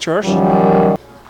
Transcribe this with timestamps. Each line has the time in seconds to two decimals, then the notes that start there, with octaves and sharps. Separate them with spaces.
0.24 F#2 D#3 F3 G3